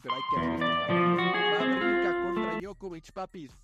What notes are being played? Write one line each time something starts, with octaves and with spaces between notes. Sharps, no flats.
C6
E2
D5
F3
F#4
G#4
C4
F4
A3